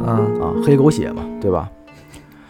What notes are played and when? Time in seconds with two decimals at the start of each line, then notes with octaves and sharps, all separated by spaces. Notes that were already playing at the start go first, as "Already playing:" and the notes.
Already playing: A#2 F3 A#3
0.17 G#4
0.54 A#3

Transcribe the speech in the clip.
嗯啊，黑狗血嘛，对吧？